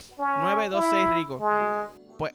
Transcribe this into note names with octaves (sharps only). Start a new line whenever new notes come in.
C#4
E4
G#3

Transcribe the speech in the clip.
926 Rico. Pues